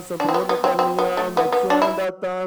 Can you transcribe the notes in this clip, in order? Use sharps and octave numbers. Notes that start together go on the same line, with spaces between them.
D4
C4
B3
B3
C4
C4
B3
A3
B3
B3
D4
E4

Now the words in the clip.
ਸੰਪੂਰਨ ਕਰਨੀਆਂ, ਬਖਸ਼ਿਆਂ ਦਾਤਾਂ